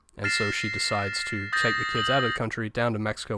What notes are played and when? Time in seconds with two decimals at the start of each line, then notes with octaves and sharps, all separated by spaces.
0.24 F6 A6 A#6 C7 E7
1.53 D#6 G6 A6 A#6
1.95 D#6 F#7